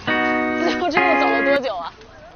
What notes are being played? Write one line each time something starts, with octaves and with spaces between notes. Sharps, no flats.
B3 D#4 F#4
C#4 F4 G#4